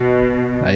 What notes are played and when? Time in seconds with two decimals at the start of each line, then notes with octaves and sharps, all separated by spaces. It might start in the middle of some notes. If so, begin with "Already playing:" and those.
Already playing: B2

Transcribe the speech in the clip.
Nee